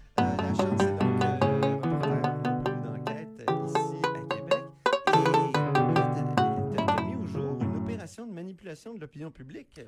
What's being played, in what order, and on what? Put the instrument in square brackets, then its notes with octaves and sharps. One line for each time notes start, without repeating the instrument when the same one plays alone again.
[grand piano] F#2 A2 [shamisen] B3
[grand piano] F#2 [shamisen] A3
[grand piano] A2
[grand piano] G2 [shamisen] F#3
[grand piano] A2
[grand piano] G2 [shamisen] G3
[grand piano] G2 B2 [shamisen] A3
[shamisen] B3
[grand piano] A2 C#3 [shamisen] C#4
[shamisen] C#4
[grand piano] E3 [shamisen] B3
[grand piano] D3
[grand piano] C#3 [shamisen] A3
[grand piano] B2 D3
[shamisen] B3
B3
G3
A3
[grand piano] C#3 E3 [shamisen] G4
[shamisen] A4
B4
C#5
C#5
B4
C#5
G4
[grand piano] C#3 E3 [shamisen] A4
[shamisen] B4
A4
[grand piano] D3 [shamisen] B4
[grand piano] C#3
[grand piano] B2 D3 [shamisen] G4
[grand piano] E3
[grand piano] B2 D3 [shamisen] G4
[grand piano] B2 D3
[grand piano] A2 C#3 [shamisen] F#4
[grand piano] A2 C#3
G2
[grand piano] F#2 A2 [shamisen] E4
[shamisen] D4
E4
[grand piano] C#3
B2
F#2 A2